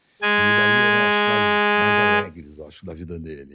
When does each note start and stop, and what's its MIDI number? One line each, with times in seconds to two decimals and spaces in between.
0.22 2.19 56
0.22 2.19 80